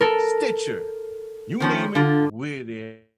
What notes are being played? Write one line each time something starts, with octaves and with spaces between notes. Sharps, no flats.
A4 A#4
D#3 F3 C#4
D3 F4